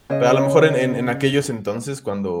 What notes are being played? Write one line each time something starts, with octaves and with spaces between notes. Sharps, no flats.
C#3 D#5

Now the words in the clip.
Pero a lo mejor en, en- en aquellos entonces, cuando.